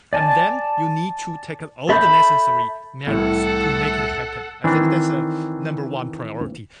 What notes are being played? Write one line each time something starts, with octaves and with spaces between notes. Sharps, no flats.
D5 G#5 A5
A4 E5 B5 D6 G6
C2 A2 E3 A4 F#5
D#3 E3 C4 D4